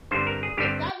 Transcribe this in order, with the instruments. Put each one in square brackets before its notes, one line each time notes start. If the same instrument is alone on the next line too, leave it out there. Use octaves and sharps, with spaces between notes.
[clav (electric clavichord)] G2 D3 G3 C4 C5
A#4
G#4
G2 D3 G3 C4 G4